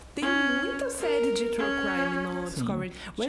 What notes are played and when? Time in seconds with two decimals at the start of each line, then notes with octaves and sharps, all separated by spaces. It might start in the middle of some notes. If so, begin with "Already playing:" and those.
0.21 C#4
0.99 A#4
1.58 C#4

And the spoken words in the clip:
Tem muita série de true crime no Sim. Discovery O Channel.